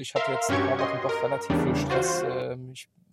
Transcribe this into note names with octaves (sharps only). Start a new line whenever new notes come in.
A#4 E5 F5 C6
G2 C#4 F#4 G4 C#6 G#6
D#5 C6
A#4
E2 C#3 G3 D4
F4 F#4 C5